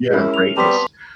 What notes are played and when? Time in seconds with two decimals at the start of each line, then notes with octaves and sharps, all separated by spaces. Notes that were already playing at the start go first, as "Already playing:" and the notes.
0.13 G#3 C#4 E4 A#4
0.34 F7
0.57 G3 B3 C4 G4 A5 C6 B6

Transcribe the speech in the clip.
their greatness.